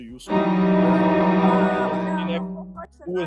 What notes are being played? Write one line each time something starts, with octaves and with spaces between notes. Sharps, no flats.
E3 F#3 G3 D#4